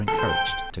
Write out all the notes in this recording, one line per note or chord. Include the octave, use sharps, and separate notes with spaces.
A4
C5
G5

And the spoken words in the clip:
encouraged to